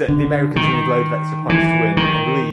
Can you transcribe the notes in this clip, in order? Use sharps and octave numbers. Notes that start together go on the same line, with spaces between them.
D3
D#3
E3
D#3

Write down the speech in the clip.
uh, the Americans need loads of extra points to win. And Lee